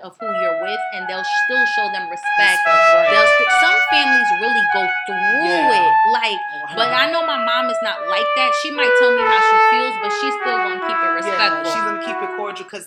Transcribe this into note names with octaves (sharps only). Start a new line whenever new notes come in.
E5
F#5
G#5
G#5
E5
D5
F#5
G#5
G#5
F#5
G#5
A5
G#5
E5
E5
D5
B4
A4
G#4
F#4
E4
E4
E4
F#4